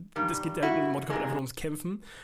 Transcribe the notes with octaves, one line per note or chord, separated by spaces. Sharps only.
G2 D#3 G3
E4 F#4
F2 C3 D#3 G#3